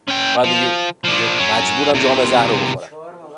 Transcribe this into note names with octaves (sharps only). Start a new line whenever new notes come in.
C#4 G5
F3
F3 D4
F#3 C#4
E2 C3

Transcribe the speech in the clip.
بعد بگی دیگه مجبورم جام زهر رو بخورم.